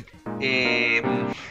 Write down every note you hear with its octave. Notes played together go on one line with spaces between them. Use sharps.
A#2 G#3 D#4
A#3 D4 F4 A#4 D#5
C3 G3 A#3 D4 G4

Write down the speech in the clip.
eh,